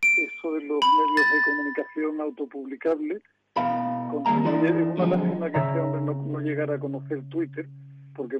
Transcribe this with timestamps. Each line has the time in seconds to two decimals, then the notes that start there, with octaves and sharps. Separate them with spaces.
0.03 D7
0.82 B5
1.17 A6
3.57 B2 F5 B5
4.26 D#3 G3 G#3 A#3 A#5
4.44 E3 D#4 E4 D5 C6
4.97 D3 F3 F#3 G#3 C4
5.54 C#3 E5 A#5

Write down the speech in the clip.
eso de los medios de comunicación autopublicables contribuye. Es una lástima que ese hombre no, no llegara a conocer Twitter, porque